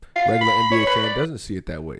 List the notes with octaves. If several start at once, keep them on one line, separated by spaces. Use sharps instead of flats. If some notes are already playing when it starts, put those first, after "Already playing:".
F5
B5
C#5
B5
D5